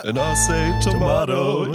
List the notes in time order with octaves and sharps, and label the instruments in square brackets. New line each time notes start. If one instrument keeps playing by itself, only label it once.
[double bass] A1 [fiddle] A5
[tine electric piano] C2 A2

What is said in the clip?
and I say tomato, tomato.